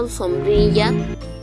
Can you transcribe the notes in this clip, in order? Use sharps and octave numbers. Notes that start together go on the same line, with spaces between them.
C#3 F4 G#4
E3 A3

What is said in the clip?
o sombrilla